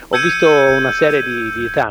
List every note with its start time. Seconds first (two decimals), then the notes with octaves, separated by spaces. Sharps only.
0.13 E6 G6 G#6 C#7 D#7